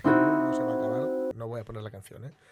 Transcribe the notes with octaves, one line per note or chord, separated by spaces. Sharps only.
C4 D#4 E4 F#4